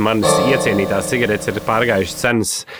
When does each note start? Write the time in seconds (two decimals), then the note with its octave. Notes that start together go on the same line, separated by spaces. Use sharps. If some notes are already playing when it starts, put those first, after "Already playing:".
0.23 D#3 F3 F#3 A4 D5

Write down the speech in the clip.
Manas iecienītās cigaretes ir pārgājušas cenas,